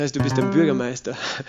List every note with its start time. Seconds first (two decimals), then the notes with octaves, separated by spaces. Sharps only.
0.20 B2
0.30 C3
0.41 G3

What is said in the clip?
heißt, du bist ein Bürgermeister